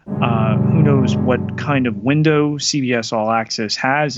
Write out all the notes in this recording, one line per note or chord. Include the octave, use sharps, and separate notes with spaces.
G2 B2 D3 F#3 G#3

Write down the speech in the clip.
Uh, who knows what kind of window CBS All Access has?